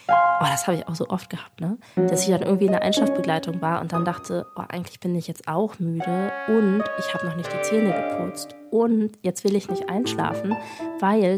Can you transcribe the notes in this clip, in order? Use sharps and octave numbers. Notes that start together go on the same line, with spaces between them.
F5 G#5 C6
F#3
D#5
C#4
D#6
C#4 C#5 F#5
C#5 D#5
D3 C4 D4 G4
C#4 D#5 F5
G4
A2
D5
A5
E4